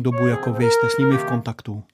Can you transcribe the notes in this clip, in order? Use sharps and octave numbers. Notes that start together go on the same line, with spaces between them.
C#5
C#3 F3 C4 G#4
C5
C5
A#4
C3 D#3 A#3 G4
C#4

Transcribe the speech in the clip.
dobu, jako vy jste s nimi v kontaktu?